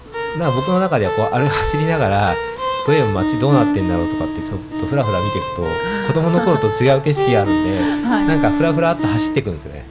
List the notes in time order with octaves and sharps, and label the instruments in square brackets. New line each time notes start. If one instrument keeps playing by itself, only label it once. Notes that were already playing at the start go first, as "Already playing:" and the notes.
[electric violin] A#4
C5
A4
A4
A#4
C5
A4
D#4
D4
D#4
D#4
C5
A#4
A4
G4
D#4
D4
D4
D#4